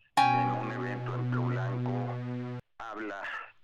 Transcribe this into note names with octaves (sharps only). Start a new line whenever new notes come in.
B2 C#4 G5 G#5